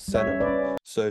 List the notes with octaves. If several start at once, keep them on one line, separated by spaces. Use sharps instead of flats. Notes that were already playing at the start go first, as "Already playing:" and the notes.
G3
C#5 E5
C#4
B4 D5
C#4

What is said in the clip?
Senator. So